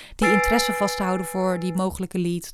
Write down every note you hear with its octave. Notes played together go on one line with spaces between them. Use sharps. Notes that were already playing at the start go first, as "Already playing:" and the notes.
B4 G#5 E6 A6 C7 D7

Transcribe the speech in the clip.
die interesse vast te houden voor die mogelijke lead.